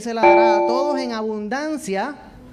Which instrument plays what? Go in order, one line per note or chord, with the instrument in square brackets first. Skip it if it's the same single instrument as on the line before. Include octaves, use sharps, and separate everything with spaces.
[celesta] F4 D5 G5 A5 D7